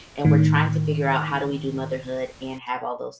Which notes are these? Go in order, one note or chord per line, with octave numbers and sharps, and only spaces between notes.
A2 D#3